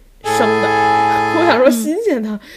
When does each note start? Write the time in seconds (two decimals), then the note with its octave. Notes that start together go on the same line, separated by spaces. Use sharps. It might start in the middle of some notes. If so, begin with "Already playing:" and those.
0.25 A2 G#4 A4 G#5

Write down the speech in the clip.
生的，我想说嗯新鲜的，